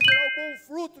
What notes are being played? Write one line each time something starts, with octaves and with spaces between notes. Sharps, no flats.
G6 C7 D#7 F#7